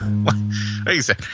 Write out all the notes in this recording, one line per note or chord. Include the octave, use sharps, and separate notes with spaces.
G#2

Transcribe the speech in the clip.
like I said,